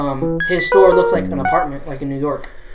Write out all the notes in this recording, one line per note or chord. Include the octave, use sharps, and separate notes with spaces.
E3
G#6
B6
B4
A#4
F#2
F#5